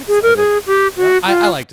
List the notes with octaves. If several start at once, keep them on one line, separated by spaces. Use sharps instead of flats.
G#4
A#4
G#4
G4
F#4
F4